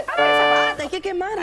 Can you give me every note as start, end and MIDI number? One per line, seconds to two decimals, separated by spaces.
0.18 0.69 50
0.18 0.71 74